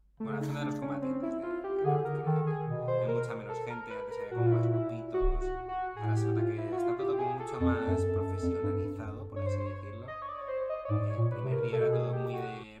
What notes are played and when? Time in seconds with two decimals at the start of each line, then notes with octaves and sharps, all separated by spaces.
0.20 C#3 A3
0.41 D#4
0.61 D4
0.82 C#4
1.02 C4
1.23 E4
1.43 F4
1.64 G4
1.78 G4
1.84 D3 G#4
2.05 A#4
2.26 D#3 A4
2.47 G#4
2.67 B2
2.88 C5
3.08 A#4
3.49 A4
3.70 A#4
3.90 B4
4.11 A#4
4.31 A#2 F#4
4.46 F4
4.52 E4
4.73 E4
5.14 F#4
5.41 F#4
5.68 F#4
5.96 A2 G#4
6.16 G4
6.37 F4
6.58 E4
6.72 F#4
6.78 F4
6.99 G4
7.13 G4
7.19 G#4
7.40 A4
7.60 F2 A4
7.88 F#2
8.15 F#2
8.42 F2
8.63 G2
8.84 G2
9.04 F#2
9.25 G2
9.36 C#5
9.46 C5
9.60 C5
9.66 C#5
10.08 D#5
10.22 C#5
10.28 D5
10.41 C#5
10.48 C5
10.69 D#5
10.85 C#5
10.90 G#2 D5
11.10 C#5
11.17 A#2
11.31 B4
11.44 C3
11.51 A#4
11.71 B2 A4
11.92 G#4
12.13 G4
12.33 F#4